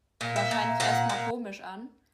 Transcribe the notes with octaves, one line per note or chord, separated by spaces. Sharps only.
A#2
E5
A#2
A#2 F#5
A#2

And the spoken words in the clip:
wahrscheinlich erstmal komisch an.